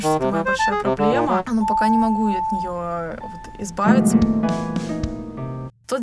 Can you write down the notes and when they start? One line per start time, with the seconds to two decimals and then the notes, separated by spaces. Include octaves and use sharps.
0.03 D#3
0.19 C3
0.32 E3
0.46 C5
0.59 A5
0.71 G#4
0.84 C3
0.99 D3
1.12 A#2
1.29 F#3
1.61 A5
3.20 A5
3.84 G2 B2 D#3 F3 G#3 A3
4.10 A#2 D#3 A3 A#3 C4
4.43 A#2 E3 B3 B4 G#5
4.89 D#4
5.37 C3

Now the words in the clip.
что это моя большая проблема, но пока не могу от нее вот избавиться. Тот